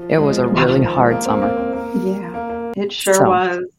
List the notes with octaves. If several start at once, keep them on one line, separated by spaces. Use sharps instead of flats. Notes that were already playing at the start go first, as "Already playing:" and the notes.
Already playing: F3
G#3
F3
G#3
F3
D#3
F3
F3
G#3
A#3
C4
A#3
C4
A#3
A#3
A#3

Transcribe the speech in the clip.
It was a really hard summer. Yeah, it sure so, was.